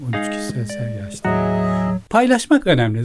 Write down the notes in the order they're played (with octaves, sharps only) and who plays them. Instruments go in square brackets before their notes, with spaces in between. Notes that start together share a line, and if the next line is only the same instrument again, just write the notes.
[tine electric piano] G#3 A#6 [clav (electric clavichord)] D#4 G#4 F5
[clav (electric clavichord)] D5
[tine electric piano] D#2 A2 A#5 [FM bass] F#3 [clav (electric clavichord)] F#4 [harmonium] G#4 D#5 E5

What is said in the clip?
13 kişisel sergi açtım. Paylaşmak önemli.